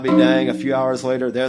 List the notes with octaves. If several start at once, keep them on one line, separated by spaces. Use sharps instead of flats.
F#3 D4 D#4 C5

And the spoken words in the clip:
be dang. A few hours later, there